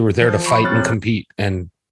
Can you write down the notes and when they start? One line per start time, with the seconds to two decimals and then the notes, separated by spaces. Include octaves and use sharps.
0.20 F3
0.45 B5 C#6 C#7
0.64 C3 C#5 F6 F#6 A6